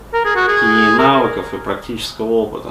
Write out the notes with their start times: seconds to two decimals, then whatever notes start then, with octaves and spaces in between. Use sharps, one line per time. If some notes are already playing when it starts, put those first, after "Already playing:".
0.14 A#4
0.25 G#4
0.36 F#4
0.48 G#4
0.99 A#4